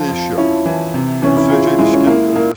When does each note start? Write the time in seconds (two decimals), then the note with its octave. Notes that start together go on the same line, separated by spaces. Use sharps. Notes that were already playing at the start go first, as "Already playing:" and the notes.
Already playing: F3 F4
0.08 F2
0.38 C#4 E4
0.65 E3
0.94 C3
1.22 E3 C#4
1.37 E4
1.51 F4 G#4
1.65 F4
1.79 G#3 E4
1.93 C#4
2.07 A#3 E4
2.36 A#3